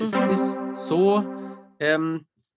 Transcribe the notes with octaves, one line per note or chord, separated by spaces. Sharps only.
G3 C4